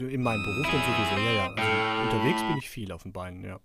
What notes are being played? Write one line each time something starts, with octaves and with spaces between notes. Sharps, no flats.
F2 D#6 E6
E4 G#4
C4
A2 A4 G5 F6
B5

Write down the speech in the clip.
in meinem Beruf dann sowieso, ja, ja. Also unterwegs bin ich viel auf den Beinen, ja.